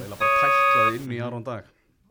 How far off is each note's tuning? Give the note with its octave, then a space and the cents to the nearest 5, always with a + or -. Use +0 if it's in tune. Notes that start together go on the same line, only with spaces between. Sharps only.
C#5 +0 D#6 +0